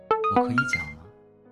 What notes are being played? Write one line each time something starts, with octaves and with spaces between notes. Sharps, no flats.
A4
D#6
B3
F6
C7